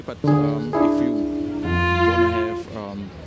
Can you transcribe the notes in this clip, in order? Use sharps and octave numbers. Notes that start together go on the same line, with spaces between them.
D3 G#4
D4 E4 G#4
F2 F4